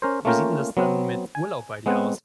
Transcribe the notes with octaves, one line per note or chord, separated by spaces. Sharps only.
C#4 A#4 C5
A3 A#3 C#4 F4 A#4 G5
F#3 B3 C4
G#5
G#3 B3 C4 F#5